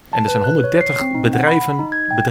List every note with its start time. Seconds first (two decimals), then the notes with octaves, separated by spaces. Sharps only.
0.13 A5
0.28 B4
0.44 F#6
0.64 C#5
0.81 C7
1.01 C4
1.14 D#4
1.34 F#5
1.48 B5
1.79 D#4
1.92 G#6
2.11 G5